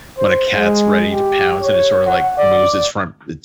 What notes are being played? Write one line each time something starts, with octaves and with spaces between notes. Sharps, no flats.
C5
G#3
G4
C#5
F#5
D5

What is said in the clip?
when a cat's ready to pounce and it sort of like moves its front it